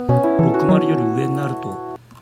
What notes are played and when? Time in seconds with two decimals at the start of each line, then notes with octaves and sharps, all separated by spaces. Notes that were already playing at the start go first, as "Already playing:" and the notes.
Already playing: B3
0.09 B2 C#4
0.24 E4
0.39 E3 A4
0.49 F#4 A4
0.69 F#3